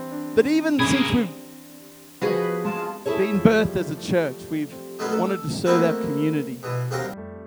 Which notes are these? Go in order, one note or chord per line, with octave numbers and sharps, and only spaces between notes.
A#3 C#4 G#4 B5 G#6
F3 F#4 G#4 B4 D#5
G#3 F4 A5
E4 G#4 A4 C#5
D#3 F#3 A3 B3 C#4 F4
A4
A3 A#3 C4 D#4 E4 F#4
B2 E3
D#2 C3 F#4 F5 G5 A#5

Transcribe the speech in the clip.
But even since we've been birthed as a church, we've wanted to serve our community.